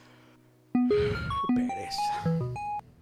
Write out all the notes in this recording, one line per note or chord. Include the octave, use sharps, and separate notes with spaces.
B3
G#4
F6
C#6
B3
G5
G#5
E3
B2
G#5